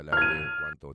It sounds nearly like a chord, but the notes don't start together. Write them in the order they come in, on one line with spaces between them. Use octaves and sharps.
F6 G#6 D#7